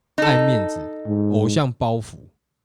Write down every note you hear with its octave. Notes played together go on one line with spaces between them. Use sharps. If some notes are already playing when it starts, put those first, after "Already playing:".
D#4 A4
G#2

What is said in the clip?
爱面子、偶像包袱